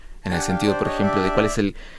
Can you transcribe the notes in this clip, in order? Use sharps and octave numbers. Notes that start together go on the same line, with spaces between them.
A5
D4 G4 F#5 G#5
F5 G5
C5 D5
C#5 D#5
D5 E5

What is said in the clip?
En el sentido, por ejemplo, de cuál es el